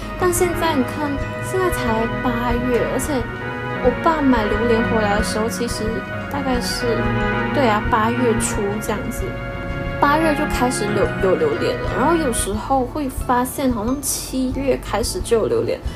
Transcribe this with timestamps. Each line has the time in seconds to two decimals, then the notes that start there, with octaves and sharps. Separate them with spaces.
0.02 G#2 D#4
0.19 G#2 F4
0.36 G#2 D#4 F#4
0.53 G#2 F4 G#4
0.69 G#2 B4 D#5
0.86 G#2
1.03 G#2
1.20 G#2
1.38 B2
1.55 B3
1.71 B2
1.88 G#3
2.05 B2
2.23 B2
2.40 B2
2.56 G#3
2.73 B2 A#4 C#5
2.91 B2
2.97 F#4 A#4
3.08 B2
3.19 F#4 A#4
3.24 B2
3.41 B2 G#4 B4
3.59 B2
3.70 D#5
3.75 F#3 A#4 C#5
3.92 A#3
4.09 B3 A#4 C#5
4.26 G#2
4.43 B3 B4 D#5
4.61 G#2
4.77 F#3 D#5 F#5
4.95 B3
5.11 F#3 C#5 F5
5.28 F#3
5.45 B3
5.62 G#2
5.68 B4 D#5
5.79 F#3
5.90 D#5 F#5
5.96 G#2
6.12 G#2 C#5 F5
6.30 F#3
6.46 F#3 A#5
6.56 G#5
6.64 B3 F#5
6.72 F5
6.81 A#2 B4 D#5
6.97 G#3 G#4 B4
7.15 B3 G#4 B4
7.32 A#2 F#4 A#4
7.49 B3
7.65 A#2
7.82 A#2
8.00 A#2
8.16 A#3 G#4 B4
8.34 A#3
8.39 A#4 C#5
8.50 B2
8.62 C#5 F5
8.68 B2
8.84 B2
9.02 B2
9.18 B2
9.36 B2
9.53 F2
9.70 C#3
9.86 C#3
10.04 G#3
10.20 G#3 F5 G#5
10.37 F3
10.54 C#3
10.71 F3
10.88 B2 D#5 F#5
11.05 F#3
11.22 B2 C#5 F5
11.39 B2
11.55 B2 B4 D#5
11.73 B2
11.91 F#3 D#5 F#5
12.07 B3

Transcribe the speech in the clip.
但现在你看，现在才八月，而且我爸买榴莲回来的时候，其实大概是，对啊，八月初这样子。八月就开始有有榴莲了，然后有时候会发现好像七月开始就有榴莲，